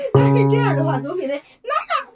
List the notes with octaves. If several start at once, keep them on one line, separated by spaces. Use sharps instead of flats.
C#3